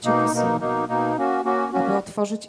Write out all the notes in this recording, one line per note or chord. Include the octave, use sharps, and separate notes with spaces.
B2 A#3 D#4
B2 A#3 D#4
B2 A#3 D#4
B2 A#3 D#4
A#3 C#4 F#4
A#3 C#4 F#4
A#3 C#4 F#4